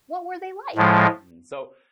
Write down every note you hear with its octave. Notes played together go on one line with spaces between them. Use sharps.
A2 F3 G#3